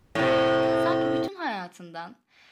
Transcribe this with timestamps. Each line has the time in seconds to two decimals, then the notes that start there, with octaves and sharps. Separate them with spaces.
0.15 A2 C3